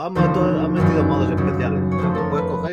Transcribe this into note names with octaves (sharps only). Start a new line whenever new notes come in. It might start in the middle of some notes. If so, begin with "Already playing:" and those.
E1 D#2 D3 F3 C5
G1 F#2 D#3 F#3
D#2 C#3 F#3
C#5
F#1 F2 C#3 F3 A3 C5
A4 A#4
B4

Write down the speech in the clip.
ha, meto- ha metido modos especiales. O sea que puedes coger